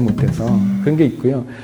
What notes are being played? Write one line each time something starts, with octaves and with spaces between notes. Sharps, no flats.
G#3
C#3
E3
E4
G3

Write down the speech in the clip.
못해서 그런 게 있고요.